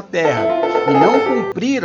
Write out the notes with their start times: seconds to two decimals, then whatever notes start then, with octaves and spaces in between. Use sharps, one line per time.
0.25 A4
0.37 E4
0.49 F4
0.63 A4
0.75 A4
0.88 A4
0.94 G#4
1.01 A4
1.14 A4
1.26 G4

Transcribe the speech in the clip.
terra e não cumprir